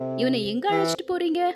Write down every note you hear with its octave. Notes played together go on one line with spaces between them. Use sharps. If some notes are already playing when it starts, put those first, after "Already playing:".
Already playing: C3
E3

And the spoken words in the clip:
இவனை எங்க அழைச்சிட்டு போறீங்க?